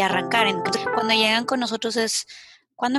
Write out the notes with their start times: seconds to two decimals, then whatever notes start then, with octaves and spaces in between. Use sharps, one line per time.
0.10 C3 F3 G4
0.38 A4
0.65 G4
0.86 B4
0.93 A4